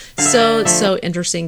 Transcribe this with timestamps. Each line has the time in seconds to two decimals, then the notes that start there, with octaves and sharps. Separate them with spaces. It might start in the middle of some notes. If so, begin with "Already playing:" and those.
0.18 D3 F5
0.26 E5
0.33 D5
0.40 E5
0.65 F3 A3 E5